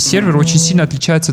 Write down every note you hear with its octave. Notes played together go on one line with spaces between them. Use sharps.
C#3
C3
A#2
E2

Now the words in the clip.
сервер очень сильно отличается